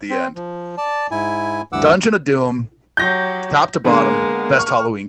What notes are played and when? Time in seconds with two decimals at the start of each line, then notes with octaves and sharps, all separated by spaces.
0.10 C4
0.36 F3
0.78 D5 A5
1.11 G#2 E4 G#5
1.73 D2 G2 E3 F#5 D6 E6
2.97 F#3 G4 G6 A#6
3.84 D3 G#3 A#3 B3
4.58 C#6 F6